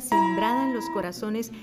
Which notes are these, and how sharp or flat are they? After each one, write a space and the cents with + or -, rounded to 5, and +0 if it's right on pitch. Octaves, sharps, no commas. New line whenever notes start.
E4 +0 A#5 +30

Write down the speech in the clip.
sembrada en los corazones